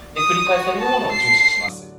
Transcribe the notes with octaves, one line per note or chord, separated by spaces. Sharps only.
D#6
F#4
A5
C7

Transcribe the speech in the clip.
で、繰り返されるものを重視します。